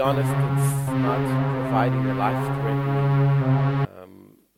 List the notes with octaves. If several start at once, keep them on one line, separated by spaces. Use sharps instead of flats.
C#3
C3
C#3
C#3
C3
C#3
C3
C#3
C3
C#3
C3
C#3